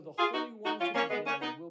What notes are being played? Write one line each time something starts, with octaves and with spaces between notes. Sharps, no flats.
F4 G#4
D#4 F#4
D#4 F#4
C#4 F4
A#3 C#4
G#3 B3
A#3 C#4
B3 D#4